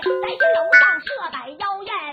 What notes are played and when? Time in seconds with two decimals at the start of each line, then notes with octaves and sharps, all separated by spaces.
0.06 F#4 C5
0.40 E5 G6
0.72 F6 F#6 A6 B6 C#7